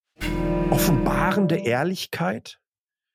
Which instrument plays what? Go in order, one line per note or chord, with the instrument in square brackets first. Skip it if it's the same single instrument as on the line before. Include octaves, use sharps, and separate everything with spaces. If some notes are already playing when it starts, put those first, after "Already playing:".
[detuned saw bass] E1 [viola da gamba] D#3 F3 [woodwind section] G3 [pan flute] D#4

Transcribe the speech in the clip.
offenbarende Ehrlichkeit.